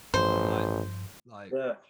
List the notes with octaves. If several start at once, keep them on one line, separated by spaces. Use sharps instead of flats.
A1 G2 F3 C5